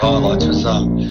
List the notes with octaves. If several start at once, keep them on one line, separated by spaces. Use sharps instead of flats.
D#1 C#3
E1 G3
E1 D#3 A#3
A#1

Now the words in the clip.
highlights was, um,